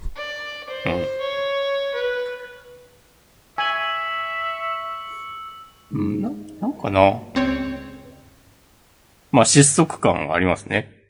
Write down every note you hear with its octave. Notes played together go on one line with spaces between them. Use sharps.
D5
C5
C#5
B4
E5 G#5 C#6 E6 F#7
G#2
C#2 C4 C#5